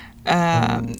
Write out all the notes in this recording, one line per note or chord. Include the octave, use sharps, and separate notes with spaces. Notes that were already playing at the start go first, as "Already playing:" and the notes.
A#2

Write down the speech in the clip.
آه،